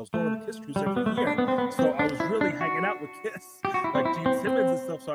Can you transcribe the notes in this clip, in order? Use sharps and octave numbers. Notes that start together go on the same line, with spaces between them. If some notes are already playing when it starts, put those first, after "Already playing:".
A3
G3
G3
B3
A3
B3
D4
B3
C4
B3
C4
D4
E4
D4
F#4
G4
F#4
E4
C4
E4
C4
C4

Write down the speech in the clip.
was going on the Kiss cruise every year, so I was really hanging out with Kiss, like Gene Simmons and stuff. So